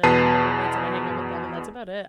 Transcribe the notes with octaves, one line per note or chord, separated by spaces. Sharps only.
E2 B2 B4 A5 C7 D#7